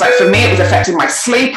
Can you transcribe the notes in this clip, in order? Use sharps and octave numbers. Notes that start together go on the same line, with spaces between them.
B4
G2